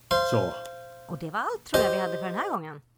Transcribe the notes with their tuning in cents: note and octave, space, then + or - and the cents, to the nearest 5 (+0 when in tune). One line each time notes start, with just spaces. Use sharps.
C5 +0 F5 -25 C6 +0
G4 +0 C5 -5 D#5 +0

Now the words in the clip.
Ja, Och det var allt tror jag vi hade för den här gången.